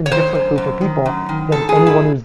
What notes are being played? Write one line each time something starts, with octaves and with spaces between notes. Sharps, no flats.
C#5
D#3 C5
F#2
F#2
D#3
F#2
D#3
G#2 A4
G#4
G#2
E4